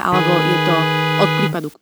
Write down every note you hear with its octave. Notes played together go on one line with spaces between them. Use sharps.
D#3 G#4 B4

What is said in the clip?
alebo je to od prípadu k